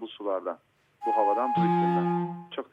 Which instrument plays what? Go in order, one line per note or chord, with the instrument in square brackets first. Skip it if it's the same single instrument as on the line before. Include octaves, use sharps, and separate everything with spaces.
[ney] G#5
[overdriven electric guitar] F3